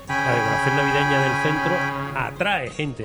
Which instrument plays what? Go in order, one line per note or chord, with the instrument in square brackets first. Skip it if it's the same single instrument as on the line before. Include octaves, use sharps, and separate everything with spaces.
[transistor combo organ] C#3 [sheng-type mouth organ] G5 G#5 B5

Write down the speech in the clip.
la decoración navideña del centro atrae gente.